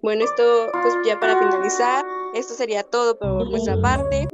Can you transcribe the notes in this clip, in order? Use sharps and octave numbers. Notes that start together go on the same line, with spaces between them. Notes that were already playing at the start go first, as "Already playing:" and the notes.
D5
F4
F#4
C2
A#3
A3
F#2
D2
C#5
C#2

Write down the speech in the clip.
Bueno, esto pues ya para finalizar, esto sería todo por nuestra parte.